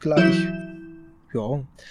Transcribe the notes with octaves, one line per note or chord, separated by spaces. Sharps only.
E3 F#3 E4 G6 E7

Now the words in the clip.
klar, ich, ja.